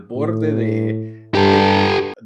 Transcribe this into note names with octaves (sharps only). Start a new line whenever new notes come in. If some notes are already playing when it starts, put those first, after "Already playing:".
A2
G2 G4 A4